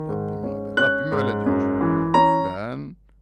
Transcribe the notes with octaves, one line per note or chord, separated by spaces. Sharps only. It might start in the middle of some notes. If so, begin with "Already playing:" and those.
Already playing: D#3
G#2
C#4
C#4 F#6
G#2
F#2
E3
C#4 A#5